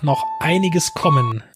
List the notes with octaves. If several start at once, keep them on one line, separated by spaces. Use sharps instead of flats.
A5
C#6